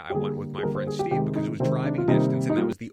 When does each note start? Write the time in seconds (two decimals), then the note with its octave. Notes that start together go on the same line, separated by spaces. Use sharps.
0.10 G4
0.14 D3 G3 A#3 G#4
0.58 G#4
0.63 D3 G3 A#3 A#4
0.75 C5
0.87 G#4
0.99 G4
1.11 C3 D#3 G#3 G4
1.36 D#4
1.60 C3 D#3 G#3 C4
1.84 D4
1.98 F4
2.08 C3 D#3 G3 A#3 D#4
2.50 D#4
2.57 G3 A#3 F4